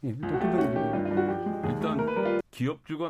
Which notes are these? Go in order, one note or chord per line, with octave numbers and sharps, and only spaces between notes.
C#2
F#4
A3 G4
C#4 F#4
D#3 G4
G2 F4
F4
G2
F#4
F3 G4
G#3
D#2 G#4
A3
A#3 A#4
B4
G3 A#4
F4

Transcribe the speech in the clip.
예, 일단 김성현 대표님. 일단 기업주가